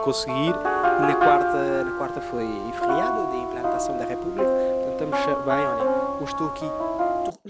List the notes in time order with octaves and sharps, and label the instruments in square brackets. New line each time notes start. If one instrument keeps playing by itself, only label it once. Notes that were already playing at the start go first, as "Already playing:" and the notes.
Already playing: [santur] A3
A3
D4
F#4 G#4
F4 G4
F#4 G#4
F4 G4
F4
E4 F#4
D#4 F4
C4
C#4
C#4
C4
C#4
D#4
E4
D#4 F4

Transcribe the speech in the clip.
consegui ir e na quarta, na quarta foi feriado de implantação da República. Portanto, estamos bem, olhem, hoje estou aqui, estou